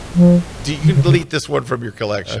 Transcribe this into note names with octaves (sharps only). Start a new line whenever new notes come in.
F3
D#3
C#3
C#3